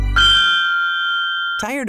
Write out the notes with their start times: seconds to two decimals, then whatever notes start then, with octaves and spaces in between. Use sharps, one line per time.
0.16 F6 G6 G7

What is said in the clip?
Tired